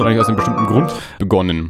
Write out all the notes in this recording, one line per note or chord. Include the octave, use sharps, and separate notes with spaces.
D4 D6
D#6
F3 D6
C#6
A#3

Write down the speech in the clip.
wahrscheinlich aus einem bestimmten Grund begonnen.